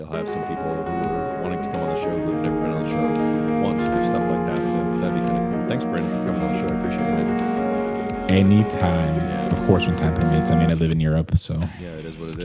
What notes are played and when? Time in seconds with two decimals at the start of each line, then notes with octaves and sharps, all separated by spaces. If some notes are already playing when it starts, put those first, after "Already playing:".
0.13 G#3
0.28 F#4
0.43 G#3
0.57 C#4
0.71 G#3
0.86 F#4
1.01 G#3
1.15 C#4
1.31 G#3
1.45 F#4
1.60 G#3
1.73 C#4
1.88 G#4
2.03 D#4
2.18 D#3
2.32 A#3
2.46 G#4
2.61 D#4
2.76 D#3
2.91 A#3
3.04 G#4
3.19 D#4
3.33 D#3
3.48 A#3
3.64 G#4
3.78 F4
3.92 F3
4.07 A#3
4.21 G#4
4.36 F4
4.51 F3
4.65 A#3
4.79 G#4
4.94 F4
5.09 F3
5.24 A#3
5.39 F#3
5.53 D#4
5.67 F#3
5.81 A#3
5.97 F#3
6.11 D#4
6.26 F#3
6.40 A#3
6.54 F#3
6.70 D#4
6.84 F#3
6.98 A#3
7.13 G#3
7.28 F#4
7.41 G#3
7.57 C#4
7.72 G#3
7.86 F#4
8.00 G#3
8.15 C#4
8.29 G#3
8.45 F#4
8.59 G#3
8.73 C#4
8.87 F#3
9.02 F4
9.16 F#3
9.32 A#3
9.46 F#3
9.61 F4
9.75 F#3
9.90 A#3
10.04 F#3
10.19 F4
10.33 F#3
10.48 A#3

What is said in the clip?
I'll have some people who are wanting to come on the show who have never been on the show, wanting to do stuff like that. So that'd be kind of cool. Thanks, Brandon, for coming on the show. I appreciate it, man. Anytime. Yeah. Of course, when time permits. I mean, I live in Europe, so Yeah, it is what it is.